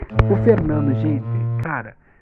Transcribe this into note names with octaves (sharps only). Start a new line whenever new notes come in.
A2
A2
A#2